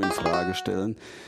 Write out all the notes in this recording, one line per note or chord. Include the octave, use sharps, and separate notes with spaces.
G4
G#4
A#3
G#4
F#4